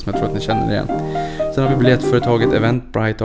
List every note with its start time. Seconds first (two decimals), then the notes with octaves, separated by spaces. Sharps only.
0.13 D#2 D#3 G3 D#4 F5
0.51 G5
0.89 D#2 D#3 G3 D#4 F5
1.15 F5
1.39 D#5
1.65 G1 G2 D#3 C4 F5
1.84 D#5
2.03 G4
2.22 F5
2.40 G1 G2 D#3 C4 G4